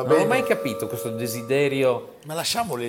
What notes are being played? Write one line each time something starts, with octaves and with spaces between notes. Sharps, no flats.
A#4 C#5 D6 E6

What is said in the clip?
non bene. ho mai capito questo desiderio. Ma lasciamole